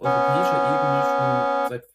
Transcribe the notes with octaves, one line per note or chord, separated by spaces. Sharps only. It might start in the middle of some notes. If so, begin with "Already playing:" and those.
B3 C#4